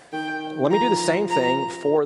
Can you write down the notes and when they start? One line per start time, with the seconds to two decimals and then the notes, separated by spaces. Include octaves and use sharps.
0.13 D#3 G5
0.71 F3 A#5
1.30 A#5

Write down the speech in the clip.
let me do the same thing for